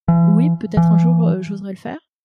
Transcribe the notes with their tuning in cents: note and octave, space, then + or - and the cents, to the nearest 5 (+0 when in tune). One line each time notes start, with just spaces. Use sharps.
E3 +40
E3 +35